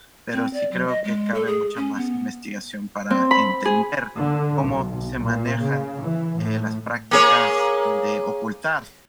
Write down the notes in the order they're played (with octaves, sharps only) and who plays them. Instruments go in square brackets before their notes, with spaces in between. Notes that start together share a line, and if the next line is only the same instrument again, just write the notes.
[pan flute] C4
D5
F#3
D#5
G#3
A4
G#4
C#4
B3
[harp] C4
B5
G#4
[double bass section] D3
B1
A#2
C#3
E3
A2
[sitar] A#3 G#4 C#5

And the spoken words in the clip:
pero sí creo que cabe mucha más investigación para entender cómo se manejan las prácticas de ocultar